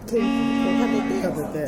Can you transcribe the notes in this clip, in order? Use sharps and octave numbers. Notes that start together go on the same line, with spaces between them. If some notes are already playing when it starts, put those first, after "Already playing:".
A#3 C#4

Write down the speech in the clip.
建築を建てて建てて。